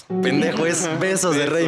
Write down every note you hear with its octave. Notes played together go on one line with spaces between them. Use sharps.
F#3 F#4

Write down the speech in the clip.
pendejo, es besos de Rey.